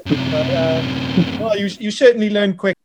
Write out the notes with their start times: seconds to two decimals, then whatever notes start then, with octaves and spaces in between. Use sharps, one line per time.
0.07 F#2 C3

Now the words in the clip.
But uh, no, you, you certainly learned quick.